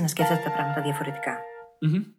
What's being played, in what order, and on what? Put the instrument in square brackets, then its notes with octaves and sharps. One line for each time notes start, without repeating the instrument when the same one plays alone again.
[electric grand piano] A#4 F5 A5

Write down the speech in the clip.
να σκέφτεται τα πράγματα διαφορετικά. Mm-hmm.